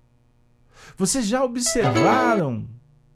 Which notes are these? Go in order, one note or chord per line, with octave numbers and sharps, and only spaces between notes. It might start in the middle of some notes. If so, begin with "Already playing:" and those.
E5
C3 G3 B3 G#4
A2 E4 A4 C#5 E6 C#7
A3 E4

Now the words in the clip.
Vocês já observaram